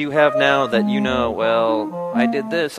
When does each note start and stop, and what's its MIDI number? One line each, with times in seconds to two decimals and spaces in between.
0.17 0.33 75
0.34 0.65 75
0.72 1.05 56
1.08 1.28 39
1.41 1.61 53
1.68 1.88 63
1.90 2.12 53
2.14 2.29 58
2.35 2.57 57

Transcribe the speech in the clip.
you have now that you know, well, I did this,